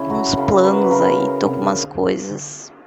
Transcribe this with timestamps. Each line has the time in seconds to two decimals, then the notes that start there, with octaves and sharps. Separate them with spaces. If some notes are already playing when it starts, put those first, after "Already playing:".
Already playing: C#3 C#4 E4
0.09 F#3 F#4
0.37 C#3 A#4
0.64 F#3 B4
0.91 C#3 A#4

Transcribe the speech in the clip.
com uns planos aí, tô com umas coisas